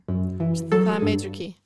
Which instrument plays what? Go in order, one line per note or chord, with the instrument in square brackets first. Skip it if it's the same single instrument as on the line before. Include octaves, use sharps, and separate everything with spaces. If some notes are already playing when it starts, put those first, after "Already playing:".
[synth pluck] F#2
E3
F#3 A4
G2